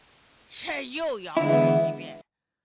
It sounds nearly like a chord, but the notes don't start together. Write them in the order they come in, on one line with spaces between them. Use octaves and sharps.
E4 D3 G#3 E3 B3